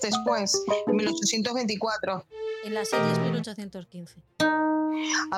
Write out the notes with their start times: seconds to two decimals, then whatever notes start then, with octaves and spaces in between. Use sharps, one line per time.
0.12 A3 F#5 D#6
0.27 D5 A#5
0.54 G4
0.69 G#4 D#5 B5 C6
0.87 A#3 D4 G#4 B4
1.07 E4
2.29 A4
2.92 B2 E3 A3 G4 A#4 D#5
4.40 D#4